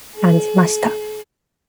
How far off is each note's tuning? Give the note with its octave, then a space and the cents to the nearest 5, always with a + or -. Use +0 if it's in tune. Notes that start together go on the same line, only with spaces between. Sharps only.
G#4 +45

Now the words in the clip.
感じました。